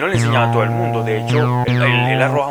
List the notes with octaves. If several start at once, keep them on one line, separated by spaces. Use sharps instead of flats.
A#2
B2
B2
C3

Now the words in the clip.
no le enseñaba a todo el mundo, de hecho, él, arroja